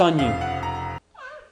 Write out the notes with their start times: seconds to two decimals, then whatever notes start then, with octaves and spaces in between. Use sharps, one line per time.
0.19 F1 F2 C#3 F5
0.41 F#5
0.63 A#5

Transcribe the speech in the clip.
on you.